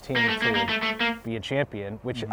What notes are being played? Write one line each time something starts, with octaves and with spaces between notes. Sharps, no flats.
A#3
A3
A#3
A#3
A3
A3
A#3